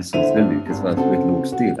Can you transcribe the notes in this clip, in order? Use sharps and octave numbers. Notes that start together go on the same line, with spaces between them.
D3 E4 C5 E5 D#7 F7
G2 D4
G#1 G2
C#3 C4 F#4 A4
F#4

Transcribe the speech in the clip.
saw Savimbi because I was with Lord Steel.